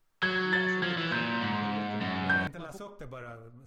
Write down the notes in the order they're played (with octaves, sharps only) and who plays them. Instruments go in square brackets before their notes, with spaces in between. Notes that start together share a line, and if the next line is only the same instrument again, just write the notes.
[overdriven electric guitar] F#3 [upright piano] G#6
[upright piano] A6
[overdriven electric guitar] F3 [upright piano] G#6
[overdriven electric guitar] E3
[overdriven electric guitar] A#2 [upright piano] G6
[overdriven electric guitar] G#2
F#2
[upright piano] G6